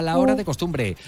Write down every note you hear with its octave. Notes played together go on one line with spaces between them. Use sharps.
C4